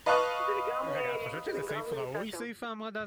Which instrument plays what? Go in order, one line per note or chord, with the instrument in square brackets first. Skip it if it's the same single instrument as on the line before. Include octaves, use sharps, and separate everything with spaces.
[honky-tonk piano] B4 D#5 F5 A5 C#6 F#6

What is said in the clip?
זה לגמרי... רגע, את חושבת שזה סעיף ראוי, סעיף ההמרדה?